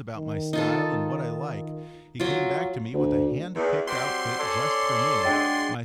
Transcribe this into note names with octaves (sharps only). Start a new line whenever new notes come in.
D#3
D#4 F4 A4
F#3 F4
D2
E2
F#3 G3 C4 C6
C#4 A4 D5
F#3 G#3 D4 G5 A6